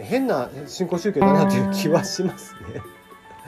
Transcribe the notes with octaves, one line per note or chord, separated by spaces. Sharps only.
G3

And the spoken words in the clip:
変な新興宗教だなという気はしますね。